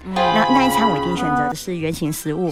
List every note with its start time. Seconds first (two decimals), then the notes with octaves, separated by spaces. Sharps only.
0.16 F4 G#4 C5 G5 B5
0.48 C#3
1.16 B3